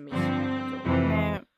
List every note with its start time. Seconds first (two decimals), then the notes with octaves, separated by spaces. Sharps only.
0.11 G2 D3 F3 C4
0.84 F2 C3 E3